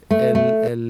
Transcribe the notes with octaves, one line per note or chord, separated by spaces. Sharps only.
A3
A3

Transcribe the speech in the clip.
el,